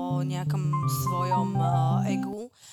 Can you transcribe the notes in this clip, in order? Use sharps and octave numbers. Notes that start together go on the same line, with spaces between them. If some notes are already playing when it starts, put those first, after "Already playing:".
Already playing: C4
D3
D3
D3
D3
C6
C3 D6
C3
C6
C3
A#5
G3
C3 G5
F5
C3 G5
G3
C4